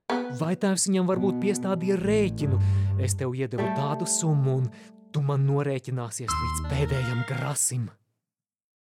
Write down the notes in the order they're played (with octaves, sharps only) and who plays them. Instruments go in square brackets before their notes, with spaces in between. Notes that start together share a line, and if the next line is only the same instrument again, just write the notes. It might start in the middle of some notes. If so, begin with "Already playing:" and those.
[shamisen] B3
[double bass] B2
B2
A1
G2
[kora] G3 A3
[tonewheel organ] D#2 [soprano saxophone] C6 [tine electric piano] E6
[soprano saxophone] D4
A#4
[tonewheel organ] F5